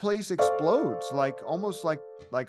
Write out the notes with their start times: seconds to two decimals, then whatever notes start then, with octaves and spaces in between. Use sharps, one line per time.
0.39 A4 C5 D5 F5 C#6